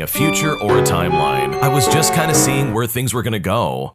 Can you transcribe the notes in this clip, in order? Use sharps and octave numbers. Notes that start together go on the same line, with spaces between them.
G3 D4 D6
C#2 F#4 G#4 B4
G4 G#5
F#4 C#5 C7
F3 A3
C2 D#3 A#3 G#4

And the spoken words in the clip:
a future or a timeline. I was just kind of seeing where things were going to go.